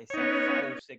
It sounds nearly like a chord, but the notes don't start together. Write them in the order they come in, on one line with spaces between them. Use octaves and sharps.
C#5 D#4 B3 C#4